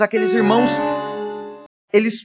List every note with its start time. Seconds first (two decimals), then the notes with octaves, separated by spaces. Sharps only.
0.14 F#4
0.35 C#3
0.56 D4
0.76 G#3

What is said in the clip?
aqueles irmãos, eles